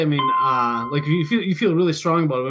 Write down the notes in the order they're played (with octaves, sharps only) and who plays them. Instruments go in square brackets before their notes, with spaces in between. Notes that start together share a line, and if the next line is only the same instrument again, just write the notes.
[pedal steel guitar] C6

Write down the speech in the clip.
I mean, uh, like if you feel you feel really strong about it.